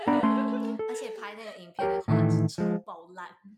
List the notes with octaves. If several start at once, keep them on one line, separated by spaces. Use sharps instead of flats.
B3 D4 D5 F#5 A#5 B5
A3 C#4 C6
A4
G4 A#4 C#5 G5
A2 D#3 E3 A3
F3 G#3